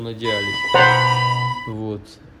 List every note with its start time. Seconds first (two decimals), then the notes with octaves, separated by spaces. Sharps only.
0.25 B5
0.74 B2 C5 F#5 A#5